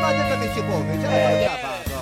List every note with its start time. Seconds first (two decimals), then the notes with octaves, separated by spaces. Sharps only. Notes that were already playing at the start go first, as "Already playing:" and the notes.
Already playing: G#2 D#3 C#5 F5
0.51 G#2 D#3
1.07 C5 D#5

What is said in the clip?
não adianta mentir pro ouvinte, era tudo gravado.